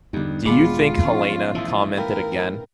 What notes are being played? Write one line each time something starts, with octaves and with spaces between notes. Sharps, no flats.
E2 G2 D3 B3 D4 D#4
D#1 G#3 B3 F4 G#4 B5 D6 C#7
F3 C#4 D#4
A2 E3 E5 A5 D#6
A#4 B4 F5 G5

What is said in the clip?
do you think Helena commented again?